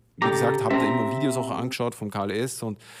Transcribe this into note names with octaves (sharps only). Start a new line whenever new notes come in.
C#3 G4 A4 A#5
C4 C#4 E5 A#5